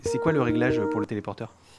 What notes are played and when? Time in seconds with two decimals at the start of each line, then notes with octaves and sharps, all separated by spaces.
0.06 A#4
0.28 D#4
0.49 D#4
0.70 A#4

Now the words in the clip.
C'est quoi le réglage pour le téléporteur?